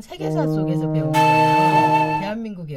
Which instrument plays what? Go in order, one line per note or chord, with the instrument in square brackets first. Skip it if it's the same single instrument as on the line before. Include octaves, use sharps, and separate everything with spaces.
[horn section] D#3
[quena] A5